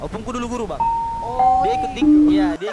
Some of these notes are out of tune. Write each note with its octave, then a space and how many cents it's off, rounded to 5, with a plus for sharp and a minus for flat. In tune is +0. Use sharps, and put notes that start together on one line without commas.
A#5 -20
G5 -45
D4 +35